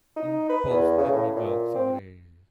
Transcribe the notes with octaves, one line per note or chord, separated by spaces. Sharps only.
D#4
B4
E2
C#3
A2
A#2
C4